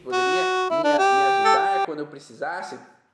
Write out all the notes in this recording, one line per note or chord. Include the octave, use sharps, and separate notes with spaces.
F#4
E4
D4
G4
A4
G4